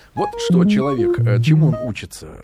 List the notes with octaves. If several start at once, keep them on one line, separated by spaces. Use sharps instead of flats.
G#5
A#4
F3
G#3
C#6
F4
A#2
D#3
D#5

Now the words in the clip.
Вот что человек, э, чему он учится?